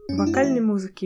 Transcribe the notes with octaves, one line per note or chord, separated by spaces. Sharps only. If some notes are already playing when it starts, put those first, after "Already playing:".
F#2 C#4
D4
A3 E4
F#4
E3 E4